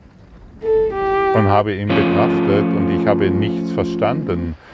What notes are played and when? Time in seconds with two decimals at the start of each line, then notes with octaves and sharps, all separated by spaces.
0.63 A4
0.94 G4
1.89 F3 A3 C#4 F4